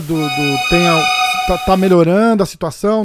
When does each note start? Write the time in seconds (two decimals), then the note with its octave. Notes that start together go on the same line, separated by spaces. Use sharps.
0.16 F#5 D#6